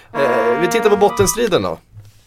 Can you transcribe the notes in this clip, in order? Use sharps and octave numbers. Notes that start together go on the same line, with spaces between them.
A#3 E4 C#5
G2
B5 D6 D#6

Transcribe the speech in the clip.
Eh, vi tittar på bottenstriden då.